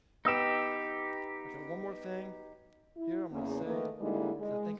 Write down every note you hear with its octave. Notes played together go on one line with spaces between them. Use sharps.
B3 D#4 G4 E6 E7
E4
E2 C#3 A#3
D#3 A3 A#3 B4 D#5
D3 G3 G#3 A#3 D#4 E4
G#3